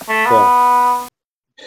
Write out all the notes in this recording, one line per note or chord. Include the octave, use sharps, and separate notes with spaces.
A3
B3